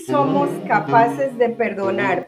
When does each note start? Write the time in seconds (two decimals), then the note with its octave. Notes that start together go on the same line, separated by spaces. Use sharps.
0.08 C3
0.17 C#3
0.24 D#3
0.33 G3
0.40 F3
0.72 D#3
0.88 C#3
1.83 A#2
1.99 C3